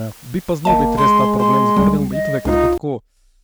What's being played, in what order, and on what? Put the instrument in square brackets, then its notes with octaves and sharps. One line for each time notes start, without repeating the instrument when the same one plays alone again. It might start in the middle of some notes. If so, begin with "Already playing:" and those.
[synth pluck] G1 D#5 A5 [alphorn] A#3
[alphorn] G#3 [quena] C6
[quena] C6
[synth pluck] C#2 G3
[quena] D#5
[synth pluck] C#2 [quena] D#4 [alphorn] F4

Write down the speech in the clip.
Ja. Bi pa znal biti res ta problem zgornje omejitve, ker to tako